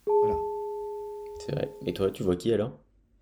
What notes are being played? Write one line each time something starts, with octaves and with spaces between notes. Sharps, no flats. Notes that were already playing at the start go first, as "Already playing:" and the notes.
G#4 A5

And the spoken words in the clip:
Voilà. C'est vrai. Et toi, tu vois qui alors?